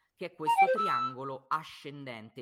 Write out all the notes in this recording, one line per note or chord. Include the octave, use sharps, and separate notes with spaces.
A#5
G5
C5
E6